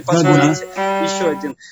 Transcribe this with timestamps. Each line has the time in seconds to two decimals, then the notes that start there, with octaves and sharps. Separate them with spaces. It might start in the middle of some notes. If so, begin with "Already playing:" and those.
0.24 F#3
0.76 G3